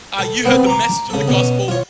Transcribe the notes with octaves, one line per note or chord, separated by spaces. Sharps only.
A4
B3 C4
A#5 D6
C#3 A4
B2 C#4 C#6
F4 C#5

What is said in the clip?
Uh, you heard the message of the gospel.